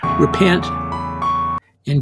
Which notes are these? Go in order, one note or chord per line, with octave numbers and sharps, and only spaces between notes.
E2 C#3 F#3 A3 C#6
E6
D6
B5
C#6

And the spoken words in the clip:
repent and